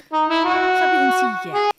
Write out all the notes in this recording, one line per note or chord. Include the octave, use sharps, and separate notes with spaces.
D#4
E4
F#4
G#4